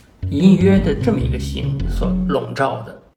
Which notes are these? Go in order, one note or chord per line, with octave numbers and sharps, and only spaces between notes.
F#2
E3
G2
G#1
C3
C#2
C#3
F1
F#3